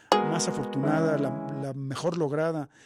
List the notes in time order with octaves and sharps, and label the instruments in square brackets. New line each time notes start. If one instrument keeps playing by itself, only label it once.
[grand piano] G#3 B3 F#4 A#4 [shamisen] G#4
[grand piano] C#3 E3 G#3 C#4 E4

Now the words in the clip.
más afortunada, la, mejor lograda